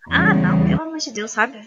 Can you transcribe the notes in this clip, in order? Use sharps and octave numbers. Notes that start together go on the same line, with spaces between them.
E2 C#3 E3 G3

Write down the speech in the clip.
Ah, não, pelo amor de Deus, sabe?